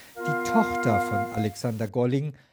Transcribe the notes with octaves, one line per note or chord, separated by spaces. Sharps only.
B3 F4 A#4 F5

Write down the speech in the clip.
die Tochter von Alexander Golling,